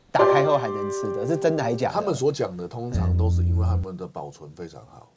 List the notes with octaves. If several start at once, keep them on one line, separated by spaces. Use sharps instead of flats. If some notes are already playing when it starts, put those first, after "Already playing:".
G4 D5 C6
F2